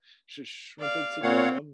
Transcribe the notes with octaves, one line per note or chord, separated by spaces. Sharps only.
D5 F5
A#2 C4 C#5 F5 F#5